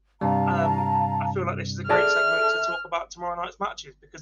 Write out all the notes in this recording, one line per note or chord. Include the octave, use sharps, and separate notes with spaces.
G2 C3 G3 F5 A5 A#5
G#4 A4 D5 E5 A5 F6